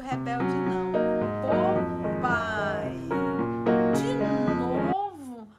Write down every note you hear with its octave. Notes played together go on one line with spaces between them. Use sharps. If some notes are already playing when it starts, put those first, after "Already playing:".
C3
F#3 C#4
F#3
A#3 D#4
G#2
F#3 A#3 D#4
F2
D#3 G#3 D#4
F#2
D#3 G#3
C3
F#3 C#4 F#4 A#4
A#2
F#3 A#3 D#4 F#4
C#3
G#3 D#4
F2
D#3 G#3 C#4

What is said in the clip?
rebelde não. Pô, pai, de novo?